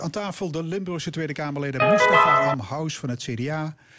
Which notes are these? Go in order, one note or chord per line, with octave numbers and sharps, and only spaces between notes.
G#4 D#5
B4
E5 A5 C6 D#6 E6
C#3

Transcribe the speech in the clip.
Aan tafel de Limburgse Tweede Kamerleden Mustafa Amhaus van het CDA,